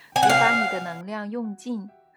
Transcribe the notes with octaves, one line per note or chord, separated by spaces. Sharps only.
G#5
F#5
F5